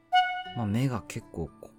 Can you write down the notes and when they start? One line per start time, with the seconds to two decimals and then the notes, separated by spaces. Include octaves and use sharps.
0.13 F#5